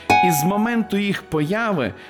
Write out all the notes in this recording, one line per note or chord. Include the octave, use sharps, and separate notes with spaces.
F#5 G#5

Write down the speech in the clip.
і з моменту їх появи